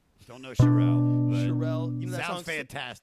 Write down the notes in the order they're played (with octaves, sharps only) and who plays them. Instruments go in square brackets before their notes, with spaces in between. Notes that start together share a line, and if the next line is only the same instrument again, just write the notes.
[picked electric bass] B2 D4